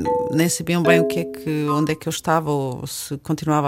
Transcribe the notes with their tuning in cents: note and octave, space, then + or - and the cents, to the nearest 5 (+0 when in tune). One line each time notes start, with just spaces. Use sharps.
B4 +0 A5 +0
C4 +0 G#4 +0 E5 +0
C6 +0 D#6 +0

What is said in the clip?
nem sabiam bem o que é que, onde é que eu estava ou se continuava